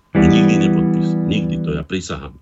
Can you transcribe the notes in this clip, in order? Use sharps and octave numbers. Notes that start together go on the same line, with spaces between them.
E3 G3 B3